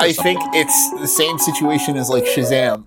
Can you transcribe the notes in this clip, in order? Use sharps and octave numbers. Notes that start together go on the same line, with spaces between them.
C#4 G#5
B5
C#4
G#5
C#4 A5
F#4
F#4 C#6
B5
C#4 G#5
G#5
C#4 F#5
A4
B3 B4
B4
C#5
A4
D#5
D#5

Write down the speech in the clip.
I think it's the same situation as like Shazam.